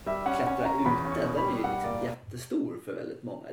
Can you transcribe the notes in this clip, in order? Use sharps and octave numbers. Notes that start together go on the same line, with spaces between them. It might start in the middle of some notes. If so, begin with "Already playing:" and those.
G3 E5
C#4 F#5
C#4 F#5
C#4 A#5
E2 B5
C#4
C#6
B2
B5
G3
G3 F#5
A#3 D5